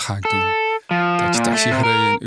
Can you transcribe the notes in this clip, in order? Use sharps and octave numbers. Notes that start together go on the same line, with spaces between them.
A4
F3
A#2
A3
C3
A#4